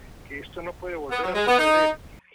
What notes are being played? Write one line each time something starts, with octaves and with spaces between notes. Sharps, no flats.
B3
F#3
G#3
B3
D#4